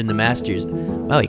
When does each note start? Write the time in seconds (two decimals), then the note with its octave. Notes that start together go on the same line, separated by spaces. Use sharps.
0.08 E3 E6
0.24 E2
0.40 A3
0.56 E2
0.72 E3
0.88 E2
1.03 A3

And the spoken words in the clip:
in the Masters. Wow, he